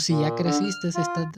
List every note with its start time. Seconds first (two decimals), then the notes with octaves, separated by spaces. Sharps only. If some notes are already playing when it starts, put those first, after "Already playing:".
0.10 A#2
0.44 D3
0.64 F6
0.95 F4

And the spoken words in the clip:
si ya creciste, estás,